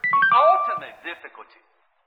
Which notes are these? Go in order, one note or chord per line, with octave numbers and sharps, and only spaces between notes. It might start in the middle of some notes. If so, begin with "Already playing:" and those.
B6
C#6
G6
D6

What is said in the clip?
the ultimate difficulty.